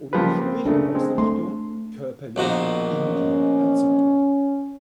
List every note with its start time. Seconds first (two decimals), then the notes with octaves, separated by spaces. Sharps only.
0.13 C#3 F3 G3 A#3 B4
0.41 C4
0.65 C#3 A3 D4 A#4
0.95 G#3 C4
1.18 A3 C6
2.36 A#1 B2 D#3
3.05 C#4